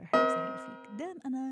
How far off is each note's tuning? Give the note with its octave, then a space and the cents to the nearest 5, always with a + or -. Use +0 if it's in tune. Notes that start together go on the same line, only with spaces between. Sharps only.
C4 -5 A#4 +35 D#5 +40